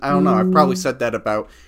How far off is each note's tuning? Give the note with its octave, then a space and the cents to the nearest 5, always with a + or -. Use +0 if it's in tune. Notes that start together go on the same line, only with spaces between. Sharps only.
F#3 -5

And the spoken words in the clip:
I don't know. I've probably said that about